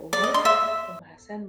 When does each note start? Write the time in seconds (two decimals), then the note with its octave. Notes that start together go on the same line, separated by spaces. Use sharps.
0.13 D5
0.24 D#5
0.34 C6
0.45 E5